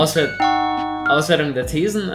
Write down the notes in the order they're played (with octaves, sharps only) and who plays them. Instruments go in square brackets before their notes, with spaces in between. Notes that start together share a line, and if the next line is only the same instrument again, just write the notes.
[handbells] F#6 C#7
[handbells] D#4 F#5 C#6 [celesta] G5
[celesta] F6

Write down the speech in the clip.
Auswert Auswertung der Thesen.